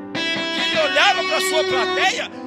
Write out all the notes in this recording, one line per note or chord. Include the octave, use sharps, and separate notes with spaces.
E4
E4
E4
E4
F#4